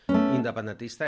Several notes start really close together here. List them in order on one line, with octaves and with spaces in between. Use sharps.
C#4 B3 A3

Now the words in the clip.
independentista